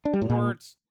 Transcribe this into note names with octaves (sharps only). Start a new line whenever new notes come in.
D4
G3
A2
A#2